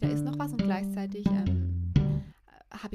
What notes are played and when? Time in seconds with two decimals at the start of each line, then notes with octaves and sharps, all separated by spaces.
0.03 D3
0.59 G3
1.26 G3
1.46 F2
1.96 D#1 D2 D3 G3